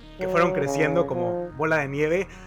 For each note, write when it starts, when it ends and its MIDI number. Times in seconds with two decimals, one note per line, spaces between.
0.20 0.64 54
0.65 1.06 49
1.12 1.46 53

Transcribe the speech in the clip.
que, fueron creciendo como bola de nieve